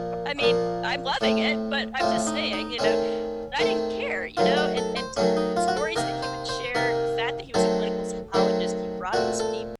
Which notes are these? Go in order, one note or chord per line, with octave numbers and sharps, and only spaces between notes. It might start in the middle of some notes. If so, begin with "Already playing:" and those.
Already playing: A#2 F3 A#3
A#2 F3 A#3
A2 A3 C4
A2 A3 C4 F4
D#4
D#4
D#3 A3 C4 C#4
D#3 A3 C4
D#3 F#3 A3 F4
F#4
A4
C5
D#3 F#3 A3 C#4
D#4
F4
F#4
A4
C3 D#3 A#3 A#4
C5
C5
C3 D#3 A#3 A#4
D#3 F#3 A3 C4 A4
D#3 F#3 A3 C4
A#2 A3 C4 F#4
A4